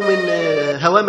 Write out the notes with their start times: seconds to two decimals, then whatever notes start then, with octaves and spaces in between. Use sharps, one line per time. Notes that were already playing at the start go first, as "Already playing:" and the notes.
Already playing: D#5
0.40 D5